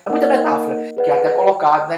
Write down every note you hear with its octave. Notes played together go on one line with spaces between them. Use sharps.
A#3 D#4 A#4 D#5 F#5
G#4 B4 D5 F#5